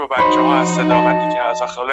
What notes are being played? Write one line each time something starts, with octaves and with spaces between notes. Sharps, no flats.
F3 D#4 F#4 C5 C#5 B5
D#5 A5